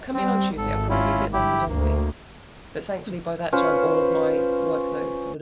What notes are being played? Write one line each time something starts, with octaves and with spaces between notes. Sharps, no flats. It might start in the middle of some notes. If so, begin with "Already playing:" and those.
G3 C4
G#1 A4
C#4 E4 F4
G1 E4 G4
D2 A#3
C#4 F4 B4 C5